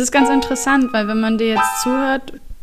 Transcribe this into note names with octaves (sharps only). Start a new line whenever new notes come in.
A#4 F#5 G#5 A#5
D#6
G5 A5 B5 D#6 E6 G6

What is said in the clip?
ist ganz interessant, weil wenn man dir jetzt zuhört,